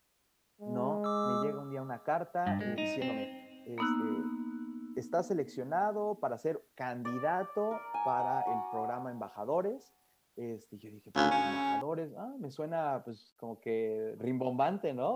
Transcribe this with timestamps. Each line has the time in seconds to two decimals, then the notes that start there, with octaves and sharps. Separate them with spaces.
0.62 G#3
1.04 D6 E6
2.47 G2
2.61 G#3
2.78 D#4
3.02 C4
3.78 A#3 B3 D#4 E6 F#6
7.05 D5
7.71 A#4
7.94 G#5
8.20 F#5
8.47 F#4
11.16 D2 C#3 G#5
11.31 C#4